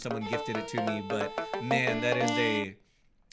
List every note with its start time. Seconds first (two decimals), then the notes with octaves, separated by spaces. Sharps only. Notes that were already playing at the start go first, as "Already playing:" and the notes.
0.11 C#3
0.21 A4
0.33 D3
0.55 E3 A#4
0.78 F3
0.87 E3 A4
1.10 C#3
1.21 D3 A4
1.38 E3
1.54 G3
1.71 A#3
1.87 A3 D4
2.12 C#4
2.20 A#3 D4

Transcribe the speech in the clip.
Someone gifted it to me, but man, that is a